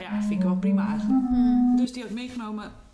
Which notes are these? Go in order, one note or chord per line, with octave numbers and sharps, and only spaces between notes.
G#3
F#3
G3
G#3
G#3
C4
B3